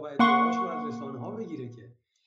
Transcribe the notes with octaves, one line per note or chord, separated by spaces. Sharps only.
A#3 F#5 C6 C#6